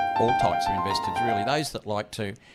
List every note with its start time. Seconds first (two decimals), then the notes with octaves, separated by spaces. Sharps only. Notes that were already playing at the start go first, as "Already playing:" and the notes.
Already playing: F5 G5
0.16 A5
0.28 G5
0.41 F5
0.53 G5
0.66 A5
0.78 C6
0.90 A#5
1.04 A5
1.16 G5
1.28 F5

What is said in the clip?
all types of investors, really. Those that like to